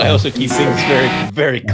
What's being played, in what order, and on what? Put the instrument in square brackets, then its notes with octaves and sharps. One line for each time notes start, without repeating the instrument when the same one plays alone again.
[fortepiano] B2 F3
[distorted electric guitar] D#3 F#3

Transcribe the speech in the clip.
I also keep things very, very Yeah.